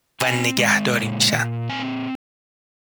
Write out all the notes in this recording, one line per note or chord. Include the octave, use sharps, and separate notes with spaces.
C4 G#5
G#3
A#2
A#2
C4 G#5